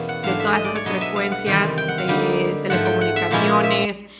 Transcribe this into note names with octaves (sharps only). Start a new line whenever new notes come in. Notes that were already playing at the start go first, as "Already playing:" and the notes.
Already playing: E2 B2 A#3 C#4 A5
F#5
G#2 E3 A3 D4 F5
E5
D#5
D5
C#5
B2 F#3 B3 D4 D#5
E5
F5
F#5
E2 C3 D#3 G3 C4
G5
F#5
F5
D3 G3 A#3 D#4
G#2 F3 A3 F#5
G5
F#5
E5
A#2 F3 G#3 C#4 E4
E5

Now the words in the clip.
de todas esas frecuencias de telecomunicaciones,